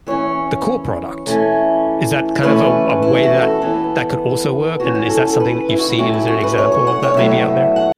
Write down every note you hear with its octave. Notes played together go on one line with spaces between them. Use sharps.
E3 C#4 C#5
E3 A3 C#4
E3 A3 C#4 B4
E4
F#4
A4
E3 B3
E3 C#4 F#4
F#4
A4
A4
B4
E4
F#4
E4
A2 F#3 A3 C#4 F#4
E4
F#4
B4
C#5
C#5
F#5
C#5
A2 F#3 B3 E5
F#5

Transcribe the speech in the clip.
the core product. Is that kind of a, a way that that could also work? And is that something that you've seen? Is there an example of that maybe out there?